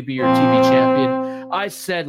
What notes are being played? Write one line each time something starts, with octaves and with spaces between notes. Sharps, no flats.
A#2 F3 C4